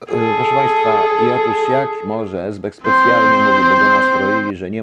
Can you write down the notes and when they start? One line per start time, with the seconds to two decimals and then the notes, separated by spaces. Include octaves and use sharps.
0.11 G#4 A4
2.85 C4 C5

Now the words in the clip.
E, Proszę Państwa, i otóż jak może Esbek specjalnie mówi, bo go nastroili, że nie